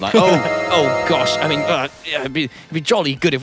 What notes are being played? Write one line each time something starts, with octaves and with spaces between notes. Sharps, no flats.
G#2 E3 F#3 D#5 F5 E6